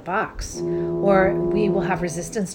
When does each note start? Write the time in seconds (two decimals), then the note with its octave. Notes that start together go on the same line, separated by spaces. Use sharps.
0.55 E2 F3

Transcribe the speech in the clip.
box or we will have resistance